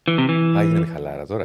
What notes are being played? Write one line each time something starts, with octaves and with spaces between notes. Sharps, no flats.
E3
C3
E3